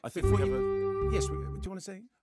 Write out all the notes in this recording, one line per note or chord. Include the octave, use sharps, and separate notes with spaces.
G2 G4
C#2